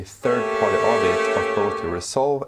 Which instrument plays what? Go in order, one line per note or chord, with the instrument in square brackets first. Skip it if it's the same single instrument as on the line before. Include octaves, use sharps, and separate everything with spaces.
[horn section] A3 A#3 C#4 G4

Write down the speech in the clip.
third-party audit of both your RESOLVE